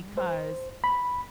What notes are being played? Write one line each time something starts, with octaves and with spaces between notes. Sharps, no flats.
C5
B5